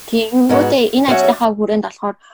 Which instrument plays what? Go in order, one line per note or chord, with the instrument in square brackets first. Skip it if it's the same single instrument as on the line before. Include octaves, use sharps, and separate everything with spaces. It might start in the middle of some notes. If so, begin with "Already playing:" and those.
[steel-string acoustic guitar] G#2 G#3 B3 F#4
F#3 C#4 F#4 E5